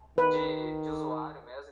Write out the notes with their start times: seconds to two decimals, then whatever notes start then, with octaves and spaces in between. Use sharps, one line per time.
0.18 D#3 B4